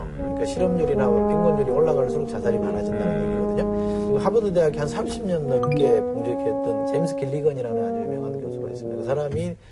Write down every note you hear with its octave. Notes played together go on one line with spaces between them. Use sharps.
C#4
B3
G#3
B3
A#3
G#3
A#3
B3
B3
C#4
A#3
C#3
B2
A#2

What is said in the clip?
음. 그러니까 실업률이나 빈곤율이 올라갈수록 자살이 많아진다는 음. 얘기거든요. 그리고 하버드 대학에 한 30년 넘게 봉직했던 제임스 길리건이라는 아주 유명한 교수가 있습니다. 그 사람이